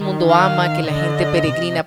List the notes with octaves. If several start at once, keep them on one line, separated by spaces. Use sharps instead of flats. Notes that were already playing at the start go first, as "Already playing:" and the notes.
Already playing: D#3
F5
D3 D#5
C3